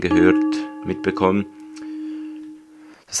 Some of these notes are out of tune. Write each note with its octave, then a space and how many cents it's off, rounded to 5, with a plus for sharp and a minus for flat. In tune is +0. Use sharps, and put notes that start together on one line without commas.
D#4 -10